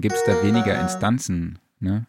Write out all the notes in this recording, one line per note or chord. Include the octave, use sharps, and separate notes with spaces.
F#4 A#4
A#3
F#3
F#3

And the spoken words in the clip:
gibt es da weniger Instanzen, ne?